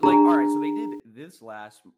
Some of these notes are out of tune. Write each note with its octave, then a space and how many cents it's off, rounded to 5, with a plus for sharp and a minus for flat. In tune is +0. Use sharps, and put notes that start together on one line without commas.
D4 +15 G#4 -35 A#5 +0